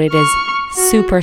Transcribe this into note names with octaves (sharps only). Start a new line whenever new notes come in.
C#6 F6
F#4